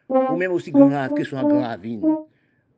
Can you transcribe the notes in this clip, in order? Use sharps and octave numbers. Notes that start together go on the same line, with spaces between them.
C4
C#4
D4
D4
D#4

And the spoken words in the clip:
ou menm osi gran, ke son gran avin.